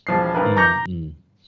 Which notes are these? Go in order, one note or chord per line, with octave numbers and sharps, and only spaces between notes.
E1 F3 C7
G#1 A#4 B4
A#5 D6 G6 A#6 C#7 F7